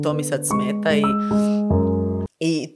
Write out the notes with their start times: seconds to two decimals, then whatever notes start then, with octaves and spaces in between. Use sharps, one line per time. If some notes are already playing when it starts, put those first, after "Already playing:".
Already playing: D3
0.10 B3
0.50 G#3 C#6
0.90 G#3
1.04 E6
1.31 G#3
1.70 F#2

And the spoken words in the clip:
to mi sad smeta i i